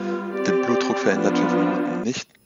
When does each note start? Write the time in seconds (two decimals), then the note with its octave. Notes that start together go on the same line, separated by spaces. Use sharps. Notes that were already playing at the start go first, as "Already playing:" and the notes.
Already playing: G3 B3 F4
0.36 C4 G4 D5
1.14 F3 B3 D4 F4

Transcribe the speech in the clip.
den Blutdruck verändert, fünf Minuten nicht,